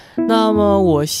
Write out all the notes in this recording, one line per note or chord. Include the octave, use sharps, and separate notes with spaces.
B3 E4
F2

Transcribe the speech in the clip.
那么我